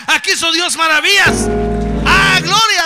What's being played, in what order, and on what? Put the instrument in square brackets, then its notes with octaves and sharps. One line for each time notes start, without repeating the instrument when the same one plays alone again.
[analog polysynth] A1 [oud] G#3 A#3 F#4
[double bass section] E2 D3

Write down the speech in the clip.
aquí hizo Dios maravillas. Ah, gloria